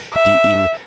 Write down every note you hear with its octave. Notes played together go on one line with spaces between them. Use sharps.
E5